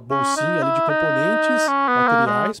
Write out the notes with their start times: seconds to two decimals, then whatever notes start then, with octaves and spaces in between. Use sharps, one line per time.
0.11 C#4
0.37 D#4
0.63 E4
0.89 D#4
1.68 C#4
1.88 B3
2.07 A#3
2.26 G#3